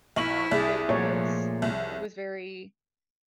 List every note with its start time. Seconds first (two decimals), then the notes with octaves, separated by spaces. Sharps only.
0.16 B1 E4 C#6 F#7
0.51 C2 G#4 D5
0.89 A#2 F3 A3 C#5 D5
1.62 C2